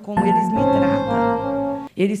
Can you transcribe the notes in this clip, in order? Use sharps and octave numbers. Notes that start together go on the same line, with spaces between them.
F3 F#3 A#3 A5
A1 G#2 C3 C#4 C5
A#3
C#4